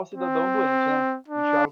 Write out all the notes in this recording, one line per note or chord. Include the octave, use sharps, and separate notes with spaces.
C4
D4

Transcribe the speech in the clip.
o cidadão doente, né? A gente tava